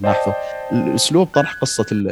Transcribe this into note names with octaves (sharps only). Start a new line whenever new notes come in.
C5 D5 D#5 G5 A5
F#6 G#6